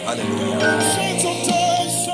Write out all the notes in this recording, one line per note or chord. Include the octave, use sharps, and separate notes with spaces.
C2 G#2 A#3 G4 C#6
D#4 A4 G5 F#6
G5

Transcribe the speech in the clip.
Hallelujah.